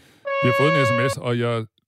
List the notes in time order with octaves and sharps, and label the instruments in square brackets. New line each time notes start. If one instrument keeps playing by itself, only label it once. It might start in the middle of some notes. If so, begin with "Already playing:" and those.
[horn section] C#5